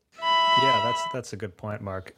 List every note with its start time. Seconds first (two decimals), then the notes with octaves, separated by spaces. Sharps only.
0.19 E5 B5